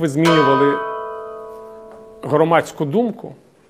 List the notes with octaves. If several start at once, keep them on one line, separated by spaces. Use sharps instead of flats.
A3 B4 D#5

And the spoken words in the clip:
ви змінювали громадську думку